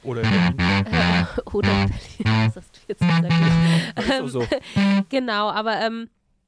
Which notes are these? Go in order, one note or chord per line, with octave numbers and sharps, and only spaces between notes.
A2
G2
F2
F2
G2
E2
F2
G2
A2
F3
E3
E3
G3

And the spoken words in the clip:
Oder in Berlin. Äh, oder in Berlin, das hast du jetzt gesagt. Ne? Ja, so. genau, aber ähm,